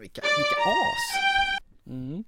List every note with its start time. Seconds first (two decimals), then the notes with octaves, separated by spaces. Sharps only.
0.23 D5
0.59 A#5
1.13 G5